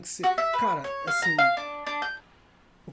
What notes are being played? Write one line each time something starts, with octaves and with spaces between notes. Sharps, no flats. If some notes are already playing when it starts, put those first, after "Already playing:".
F#4
E5
B4
C#5
F5
A#5
F5
D4
D4
G6